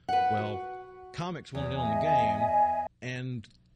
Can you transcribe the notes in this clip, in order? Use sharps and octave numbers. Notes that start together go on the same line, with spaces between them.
B4 F#5
F#4
E2
D#5 E5 G#5